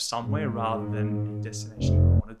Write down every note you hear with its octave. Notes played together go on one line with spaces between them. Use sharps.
G#2
F1